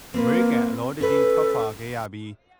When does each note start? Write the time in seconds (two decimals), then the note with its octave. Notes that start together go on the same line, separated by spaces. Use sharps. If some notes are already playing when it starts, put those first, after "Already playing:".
0.14 A#3 C4 B4
1.00 C#4 A4 B4